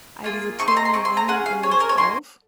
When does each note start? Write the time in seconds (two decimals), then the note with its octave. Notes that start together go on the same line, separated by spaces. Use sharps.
0.24 A#3 F4 G#4
0.59 C4 D#4 G#4 C#6
0.68 C6
0.77 A#5
0.85 C6
0.93 C4 F4 G#4 C#6
1.05 C6
1.17 A#5
1.28 C#4 G#4 F#5
1.46 F5
1.63 C#4 G#4 C#5
1.71 C5
1.80 A#4
1.89 C#5
1.97 A#3 D#4 F#4 C6